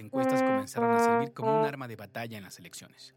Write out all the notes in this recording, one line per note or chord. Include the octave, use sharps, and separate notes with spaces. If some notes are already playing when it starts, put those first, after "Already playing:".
C4
A#3
A3